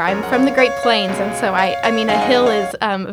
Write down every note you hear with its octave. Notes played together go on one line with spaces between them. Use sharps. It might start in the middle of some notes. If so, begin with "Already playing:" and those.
F#2 F3 G#3 A#4 C#5
F#5
C#5 F5
C#5 F5
C#5 F5
C#2 B2 G#3
C#5 F5
C#5 F5
F#2 D#3 G#3 F5 G#5
D#5 F#5
D#5 F#5
C#5 F5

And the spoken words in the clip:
I'm from the Great Plains, and so I, I mean, a hill is um, a